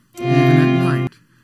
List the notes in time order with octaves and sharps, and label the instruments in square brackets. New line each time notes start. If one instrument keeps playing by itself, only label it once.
[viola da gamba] C3 F4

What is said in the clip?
Even at night